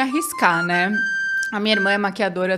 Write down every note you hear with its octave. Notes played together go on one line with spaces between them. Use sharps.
D6
C6
F6
G6
G6
G6